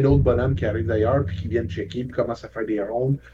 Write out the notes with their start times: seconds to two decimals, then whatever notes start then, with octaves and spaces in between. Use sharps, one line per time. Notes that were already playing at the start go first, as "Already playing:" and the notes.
0.10 E2 G2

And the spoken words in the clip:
d'autres bonhommes qui arrivent d'ailleurs, puis qui viennent checker, puis commencent à faire des rondes,